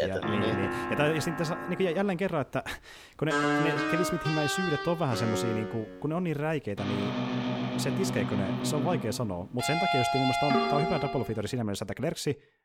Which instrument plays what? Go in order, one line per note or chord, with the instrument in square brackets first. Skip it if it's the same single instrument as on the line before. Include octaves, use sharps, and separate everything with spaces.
[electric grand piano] G#1 F4
[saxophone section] D3
D#4
G4
F#2
[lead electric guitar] C2 B2
[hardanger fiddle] F5 G#5
[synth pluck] A#3 G4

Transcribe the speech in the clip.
Tekee, niin, niin. niin. Ja, tämä, ja sitten tässä niin jälleen kerran, että kun ne, ne Kevin Smithin syydet on vähän semmoisia, niin kuin, kun ne on niin räikeitä, niin se tiskeekö ne, se on vaikea sanoa, mutta sen takia just mun mielestä on, tämä on hyvä double feature siinä mielessä, että Clerksi